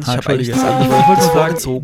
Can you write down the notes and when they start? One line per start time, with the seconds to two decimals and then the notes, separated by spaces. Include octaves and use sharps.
0.53 C4
0.91 G#5
1.17 B4